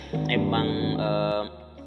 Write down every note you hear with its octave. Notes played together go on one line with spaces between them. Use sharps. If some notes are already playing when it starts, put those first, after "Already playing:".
G#1
G2
D3
G#1
G#1